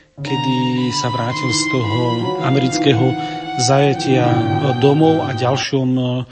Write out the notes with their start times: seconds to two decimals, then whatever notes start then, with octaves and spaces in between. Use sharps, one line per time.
0.17 C#3
0.25 D3 A#5
0.79 B5
1.32 D#3 C6
1.41 E3
1.50 D#3
1.84 E3 B5
2.02 F3
2.21 F#3
2.38 E3 F5
2.56 F3
2.68 D#3
2.73 E3
2.91 D#3 F#5
3.44 F#5
3.86 F3
3.97 E3 G5
4.04 D#3
4.11 D3
4.19 G#2
4.24 A2
4.37 A#2
4.50 B2
5.03 G#2 G5